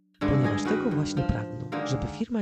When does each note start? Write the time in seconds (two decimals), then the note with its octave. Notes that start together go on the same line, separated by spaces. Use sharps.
0.21 G2 D3 G#3 A3
0.43 G2 G#3 G#4 D#5
0.65 D#3 F#4 B4
0.91 G2
1.17 F3
1.72 D3 D#3 G#3 A#3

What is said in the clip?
ponieważ tego właśnie pragną, żeby firma